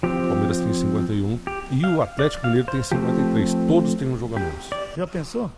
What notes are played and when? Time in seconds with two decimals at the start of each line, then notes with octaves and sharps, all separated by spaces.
0.03 F3 C4 G4
1.47 G4
1.84 F5
2.19 D5
2.44 F5
2.68 C5
2.92 F3 A3 C4 G4
4.37 G4
4.72 D5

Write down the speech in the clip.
o Palmeiras tem 51 e o Atlético Mineiro tem 53. Todos têm um jogo a menos. Já pensou?